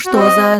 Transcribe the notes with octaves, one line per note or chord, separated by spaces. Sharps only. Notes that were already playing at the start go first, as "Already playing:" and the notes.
F#4
C4
D#5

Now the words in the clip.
что за